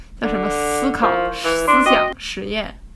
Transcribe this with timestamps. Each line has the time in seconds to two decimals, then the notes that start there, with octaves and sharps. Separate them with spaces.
0.23 D3
1.02 F3 E4 A#4 C#6
1.44 E3 E6
1.68 D4 C6
1.86 F#4 D#5 G5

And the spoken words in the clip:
叫什么思考思想实验，